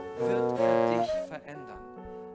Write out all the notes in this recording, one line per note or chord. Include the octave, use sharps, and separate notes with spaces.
B2 A#4
A#2 C#5
F5
D#5